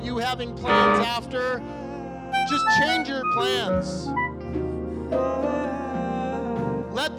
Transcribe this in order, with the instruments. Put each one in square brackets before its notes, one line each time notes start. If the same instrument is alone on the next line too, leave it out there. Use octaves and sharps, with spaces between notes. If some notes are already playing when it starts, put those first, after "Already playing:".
[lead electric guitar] G2 G#3 [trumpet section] A#4 D5 D#6
[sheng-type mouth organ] G5
E6
A5
F#5
[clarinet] D#6
G4
F#3
F#3
C#4
B5
[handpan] E3 A#3 D#4 F#4
C#4 B4 C5 D#5 E5
B3 D#4 D5
F3 G#3 A#3 F4
B2 D3 G3 A#4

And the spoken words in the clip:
you having plans after, just change your plans. Let